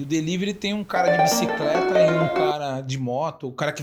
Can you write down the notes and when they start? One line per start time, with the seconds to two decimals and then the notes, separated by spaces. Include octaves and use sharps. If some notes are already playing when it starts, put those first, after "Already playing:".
0.96 F#5
1.07 D5
1.19 G5
1.31 A#3
1.49 A4
1.62 E4
1.75 F#4
1.95 D#5
2.08 F4
2.21 F5
2.36 F#4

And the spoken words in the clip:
O delivery tem um cara de bicicleta e um cara de moto, o cara que